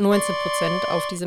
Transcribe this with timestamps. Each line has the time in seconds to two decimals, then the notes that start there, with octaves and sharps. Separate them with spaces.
0.11 D5 C6 C#6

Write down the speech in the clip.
19% auf diese